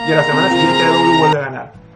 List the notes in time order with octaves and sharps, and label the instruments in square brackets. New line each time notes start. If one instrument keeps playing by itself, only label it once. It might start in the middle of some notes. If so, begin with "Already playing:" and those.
Already playing: [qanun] A#3 [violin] A#5
[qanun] G#3
C3 C4
F3 F4
G#3 G#4